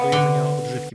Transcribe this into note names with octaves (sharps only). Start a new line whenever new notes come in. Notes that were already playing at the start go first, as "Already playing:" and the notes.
Already playing: B3
D3